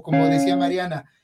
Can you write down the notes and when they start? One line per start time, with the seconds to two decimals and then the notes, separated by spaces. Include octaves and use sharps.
0.12 C#4 C#5 F5